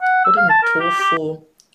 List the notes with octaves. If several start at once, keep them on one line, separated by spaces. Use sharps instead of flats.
F#5
E6
F5
A5
A#4
G4
G4